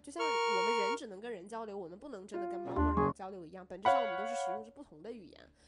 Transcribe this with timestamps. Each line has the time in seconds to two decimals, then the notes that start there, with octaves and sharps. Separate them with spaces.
0.19 A#4 C#6 F6
2.34 F4
2.76 D#2 D4 C6
2.97 F#1 G#4 C#6
3.85 C#5 F5 F#5 B5